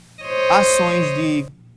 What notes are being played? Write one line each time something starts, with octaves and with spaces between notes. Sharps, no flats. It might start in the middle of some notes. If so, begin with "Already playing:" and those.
C5 C#5 D#5